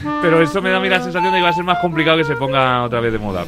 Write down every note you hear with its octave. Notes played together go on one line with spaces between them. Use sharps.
D4
B3
A5
F5
E4
A#4
C5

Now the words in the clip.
pero eso me da a mí la sensación de que va a ser más complicado que se ponga otra vez de moda.